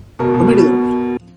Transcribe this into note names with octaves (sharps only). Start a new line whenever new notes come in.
B2 A#4
B2
B2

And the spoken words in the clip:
Comer y dormir.